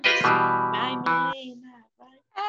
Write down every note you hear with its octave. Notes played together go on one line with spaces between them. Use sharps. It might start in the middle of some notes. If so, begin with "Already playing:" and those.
F4 G4 B4 C5 D#5 G5
B2 E3 G3
E3